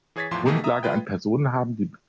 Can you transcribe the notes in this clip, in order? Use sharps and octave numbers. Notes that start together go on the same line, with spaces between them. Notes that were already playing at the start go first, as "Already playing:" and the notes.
E3 G#4 C#5 G#6 A6 B6
E2 A2 F3 C6 D6
B2 A3 A#3 D#4 G4 G#4
E5 A#5 D#6
F4 B4 G5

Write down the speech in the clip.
Grundlage an Personen haben, die